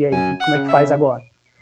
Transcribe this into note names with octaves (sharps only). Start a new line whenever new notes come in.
F#2 G#5
F#5
C#3
E5
C#3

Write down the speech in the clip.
E aí, como é que faz agora?